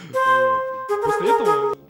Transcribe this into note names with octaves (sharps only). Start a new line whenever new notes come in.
C5
G#4
A#4
G#4
A#4
G#4